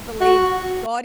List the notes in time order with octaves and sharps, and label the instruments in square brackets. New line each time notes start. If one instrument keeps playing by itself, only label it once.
[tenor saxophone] F#4